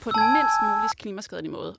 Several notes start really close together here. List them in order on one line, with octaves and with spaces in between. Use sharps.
E6 A5 G#6 G#5